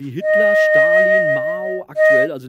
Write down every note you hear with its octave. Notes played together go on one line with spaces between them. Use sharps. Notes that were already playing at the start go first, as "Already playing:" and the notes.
D#5
D#5